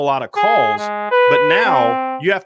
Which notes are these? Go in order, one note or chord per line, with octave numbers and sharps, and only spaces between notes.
G#4
G#3
B4
C4